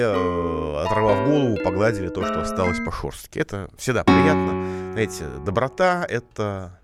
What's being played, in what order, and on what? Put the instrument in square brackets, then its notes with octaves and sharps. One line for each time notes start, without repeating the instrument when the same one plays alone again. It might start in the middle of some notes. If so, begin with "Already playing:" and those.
[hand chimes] C4 A4 C6
E5 A5 B5
C4 G4 B4 C#5
D#4 B4
A3 G#4 C5 E5 E6
A#3 C7
[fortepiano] F#2 [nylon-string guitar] F#4